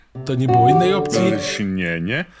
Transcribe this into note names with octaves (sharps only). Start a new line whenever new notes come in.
C3
F#2 F#4
G4
D3
G3 C#5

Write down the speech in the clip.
to nie było innej opcji. Lśnienie?